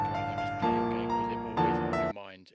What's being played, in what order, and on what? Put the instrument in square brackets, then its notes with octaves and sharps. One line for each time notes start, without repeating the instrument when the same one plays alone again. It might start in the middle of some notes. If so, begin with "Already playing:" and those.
Already playing: [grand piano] A1 G2 D3 A5
F5
F5
C2 A#2 F3 A#3 A5
A#5
E2 D3 F3 A#3 A5
E5